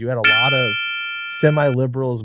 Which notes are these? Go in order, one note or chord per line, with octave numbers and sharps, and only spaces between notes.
F6 A6 C#7 D7 E7 G7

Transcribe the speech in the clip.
you had a lot of semi liberals